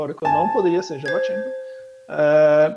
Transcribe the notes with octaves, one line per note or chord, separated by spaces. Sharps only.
G#5 A5
C5 G#6